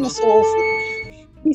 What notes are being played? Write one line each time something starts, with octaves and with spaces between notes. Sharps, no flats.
A4
C#7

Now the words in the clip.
на Food. И